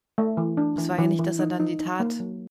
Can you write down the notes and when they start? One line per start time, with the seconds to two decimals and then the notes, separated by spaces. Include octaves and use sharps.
0.18 A3
0.37 E3
0.57 D4
0.78 E3
0.99 E3
1.19 E3
1.39 D#4
1.59 D#4
1.80 D#4
2.00 A#3
2.20 F#3